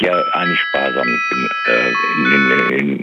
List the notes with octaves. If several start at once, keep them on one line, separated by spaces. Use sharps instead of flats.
E6
G#6 B6
G#6
B6 D#7
E6
A6 D#7
C#6
F#6 C#7